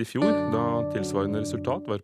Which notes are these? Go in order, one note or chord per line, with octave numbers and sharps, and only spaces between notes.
F#2 D3 F#3 D4 D5
F#2 D3 F#3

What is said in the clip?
i fjor, da tilsvarende resultat var